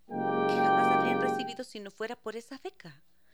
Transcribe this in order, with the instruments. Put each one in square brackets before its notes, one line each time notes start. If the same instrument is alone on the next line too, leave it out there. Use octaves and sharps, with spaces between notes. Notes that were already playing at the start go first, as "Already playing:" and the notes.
[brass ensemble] F#1 G#3 A#3 G4 G5